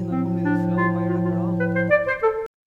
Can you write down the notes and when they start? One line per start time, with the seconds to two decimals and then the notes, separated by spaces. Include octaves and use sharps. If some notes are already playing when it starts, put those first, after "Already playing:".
Already playing: A2 F3
0.11 C4
0.44 D4
0.77 F4
1.09 F4
1.25 F4
1.58 B4
1.75 C5
1.90 D5
2.07 C5
2.23 A4